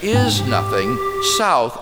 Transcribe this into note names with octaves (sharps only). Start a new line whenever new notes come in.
G#2 G5
G4
G4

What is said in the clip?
is nothing south